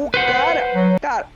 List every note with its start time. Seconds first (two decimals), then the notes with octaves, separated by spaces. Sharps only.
0.14 B4 C5 F#5
0.74 F#3